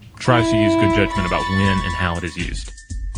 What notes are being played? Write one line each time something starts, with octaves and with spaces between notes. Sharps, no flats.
E4
B5 C#6 A6